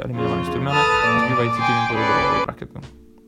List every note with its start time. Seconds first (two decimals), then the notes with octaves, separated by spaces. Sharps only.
0.14 F2 C#3 F4
0.71 A4 B4 A5 D#6 F6
1.04 A#2 D5
1.57 G5 G#5 C6 D6
1.92 C#4 G#4 A4 B4 D5